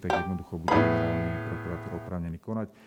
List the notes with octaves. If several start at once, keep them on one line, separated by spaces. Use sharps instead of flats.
G4
A2 B3 G#4 B5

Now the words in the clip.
tak jednoducho bude generálny prokurátor oprávnený konať.